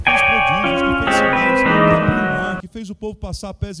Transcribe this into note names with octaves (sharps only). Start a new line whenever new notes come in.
C#5 D5 G5 G#5
C#4 F4
G#3 C4 G4 C#5
C4 B4
E3 G#3 A#3 D4 D#4
F#3